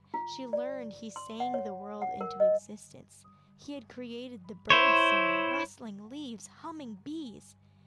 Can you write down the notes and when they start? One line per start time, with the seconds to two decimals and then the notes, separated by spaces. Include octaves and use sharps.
0.14 F4
0.53 D5
1.16 C6
1.40 F#5
1.54 C#5
2.02 F#5
2.21 A#4
2.40 D#5
4.70 E4 C5 C#5